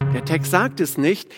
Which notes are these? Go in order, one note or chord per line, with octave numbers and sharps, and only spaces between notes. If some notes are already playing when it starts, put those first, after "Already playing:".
C#3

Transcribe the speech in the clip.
Der Text sagt es nicht.